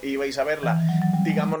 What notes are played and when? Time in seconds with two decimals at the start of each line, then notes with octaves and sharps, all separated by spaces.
0.63 E3
0.76 D#3
0.89 F#3
1.01 F#3
1.13 G3
1.30 G#3